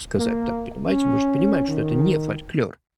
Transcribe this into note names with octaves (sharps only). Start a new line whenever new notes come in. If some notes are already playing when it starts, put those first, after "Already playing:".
A#3
C#4
D#3